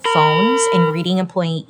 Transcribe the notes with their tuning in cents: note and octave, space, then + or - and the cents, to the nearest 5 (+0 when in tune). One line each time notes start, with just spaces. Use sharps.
A#4 -25 B5 +20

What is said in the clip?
phones and reading employee